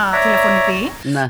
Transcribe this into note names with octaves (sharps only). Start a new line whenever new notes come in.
C#5 D5 E5 A#5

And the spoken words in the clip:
τηλεφωνητή Ναι.